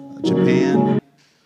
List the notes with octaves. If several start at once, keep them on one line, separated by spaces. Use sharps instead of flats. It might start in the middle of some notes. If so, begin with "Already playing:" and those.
Already playing: C#4
C#3 F#3 A#3 D#4
C#3 G#3 C#4